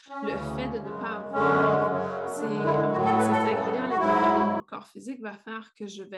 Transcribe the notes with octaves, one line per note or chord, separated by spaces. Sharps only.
C#4
D2 C#3 E3
F#2 C#3 G#3
F#2 D3 G#3 C#4
F#2 C#3 F#3
F#2 D3 G#3 D4
E4
A2 F#3 F#4
A4
B4
A4
F#2 C#3 E3
F#4
G#2 F#3 E4